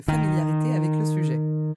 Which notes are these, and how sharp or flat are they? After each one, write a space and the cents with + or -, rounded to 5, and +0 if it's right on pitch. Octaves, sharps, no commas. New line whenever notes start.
D#3 -15